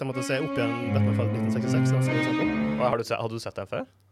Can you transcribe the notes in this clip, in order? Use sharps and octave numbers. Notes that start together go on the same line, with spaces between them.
C#4
C#4
G#2
A2
C3
D#4
D2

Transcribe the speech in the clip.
Jeg måtte se opp igjen Batman fra 1966. Den skal vi snakke om. Og Har du, hadde du sett den før?